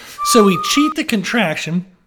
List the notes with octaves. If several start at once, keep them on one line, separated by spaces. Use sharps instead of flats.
D6
D#6
D6
D#6